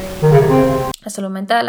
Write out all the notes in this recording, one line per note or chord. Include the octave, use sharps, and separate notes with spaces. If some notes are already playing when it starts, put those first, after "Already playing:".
D#3
C#3
C3
C4